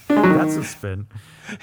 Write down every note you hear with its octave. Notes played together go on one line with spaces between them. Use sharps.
D4
G#3
F#3
D#3